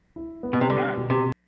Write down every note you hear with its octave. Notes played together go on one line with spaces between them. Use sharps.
E4
B3
B2
C3
D3 G3
B2
C3